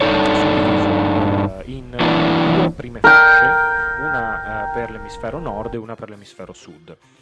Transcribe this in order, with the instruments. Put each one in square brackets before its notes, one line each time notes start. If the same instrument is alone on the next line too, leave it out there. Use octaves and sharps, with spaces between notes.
[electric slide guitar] G2 D4 D#4 A4 C#5
E3 F#3 A#3 D4 E4 F#4
[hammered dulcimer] A#4 G5